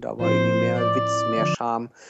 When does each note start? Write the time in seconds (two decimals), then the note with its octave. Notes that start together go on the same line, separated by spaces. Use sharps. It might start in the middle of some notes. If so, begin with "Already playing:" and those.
0.19 A2 F3 C4 E4 C5
0.78 D5
1.37 D3 F3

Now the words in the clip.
Da war irgendwie mehr Witz, mehr Charme.